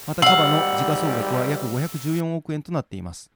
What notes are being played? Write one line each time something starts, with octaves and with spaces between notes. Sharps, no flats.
G#1 G#2 G3 F5 F#5 E6 F#7